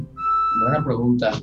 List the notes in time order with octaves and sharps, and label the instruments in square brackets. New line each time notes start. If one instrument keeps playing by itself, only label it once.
[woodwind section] E6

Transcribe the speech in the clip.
Buena pregunta.